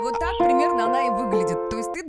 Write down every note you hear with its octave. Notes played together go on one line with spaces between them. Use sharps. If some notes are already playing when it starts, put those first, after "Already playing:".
Already playing: A#4
F4
C5
A4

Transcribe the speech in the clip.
вот так примерно она и выглядит. То есть ты